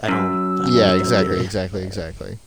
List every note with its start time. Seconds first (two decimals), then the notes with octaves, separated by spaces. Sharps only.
0.08 F#2 E6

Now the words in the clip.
I don't. I don't yeah, like exactly, exactly, exactly.